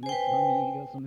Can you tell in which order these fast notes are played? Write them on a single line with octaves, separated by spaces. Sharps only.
G#5 C5 G5 B4